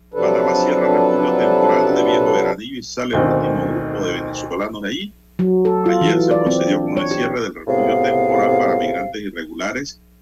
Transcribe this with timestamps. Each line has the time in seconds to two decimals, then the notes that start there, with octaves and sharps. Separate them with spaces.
0.14 C3 F3 F#3 D4 A4 B4
3.13 D2 B2 D#3 C4
5.39 F#3
5.65 A4
5.86 F4
6.01 E3
6.31 D5
6.47 C4
6.67 D4
6.97 C#5
7.11 G4
7.67 C#2 A2 C3 B3 F5